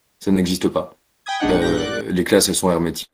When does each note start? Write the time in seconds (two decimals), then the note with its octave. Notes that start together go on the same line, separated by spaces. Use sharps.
1.26 G5 G#5 B5 D#6 G#6
1.40 A#1 G#3 D4 D#4 F#5
1.61 A#1 G2 G4 G6 A#6
1.75 D5 F#6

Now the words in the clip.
Ça n'existe pas. Euh, les classes, elles sont hermétiques.